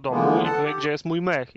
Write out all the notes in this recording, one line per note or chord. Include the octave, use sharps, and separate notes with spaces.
D3 E3 F3 G#3 A#3 B3
A4 F#5 A5
G4